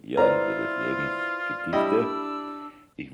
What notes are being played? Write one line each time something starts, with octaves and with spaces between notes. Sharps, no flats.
E4 F4 B4 C5 D5 A#5
G3 D4 E4 D#5 E6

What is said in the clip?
Jahren ihres Lebens Gedichte. Ich